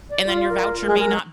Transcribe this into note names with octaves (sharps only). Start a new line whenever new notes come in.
D5
F4
A#4
G#3
A#4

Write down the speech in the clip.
And then your voucher may not